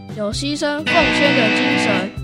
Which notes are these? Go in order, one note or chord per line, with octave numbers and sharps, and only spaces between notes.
B3 D#4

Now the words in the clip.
有牺牲奉献的精神。